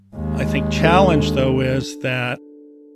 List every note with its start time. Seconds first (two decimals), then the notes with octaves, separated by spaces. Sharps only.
0.16 D#2 G#3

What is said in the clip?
I think, challenge though is that